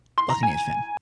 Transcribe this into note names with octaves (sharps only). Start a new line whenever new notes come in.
C6
A#5
G#5